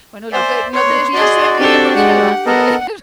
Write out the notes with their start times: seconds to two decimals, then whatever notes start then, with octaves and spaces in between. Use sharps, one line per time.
0.32 C5 D5 E5 G#5
0.73 B3 C#5 C6
1.14 F#4 G#4 D5 D#5
1.59 C4 D4 G4 A4
1.96 G#3 F#5
2.46 B3 A4 A#4 D#5 F#5